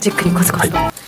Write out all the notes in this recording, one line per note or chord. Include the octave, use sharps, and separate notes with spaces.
G4
F3 G3
A2 D3 E3
G#1 E4 G#5 A#5